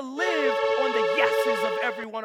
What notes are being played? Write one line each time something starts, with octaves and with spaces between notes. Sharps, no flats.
A4 C#5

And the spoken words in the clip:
live on the yeses of everyone